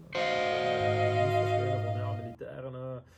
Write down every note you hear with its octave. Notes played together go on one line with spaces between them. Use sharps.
F#4 C5 D#5 F5
G#2